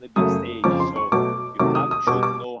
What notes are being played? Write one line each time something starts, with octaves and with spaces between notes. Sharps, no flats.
F#2 C#3 F#3 A3 D#6
F2 C#3 F3 D6
C6
C#6
B2 F#3 A3 D6
C3 D#3 F#3 A3 D6
D#6
D#6
B2 G3 D6
D6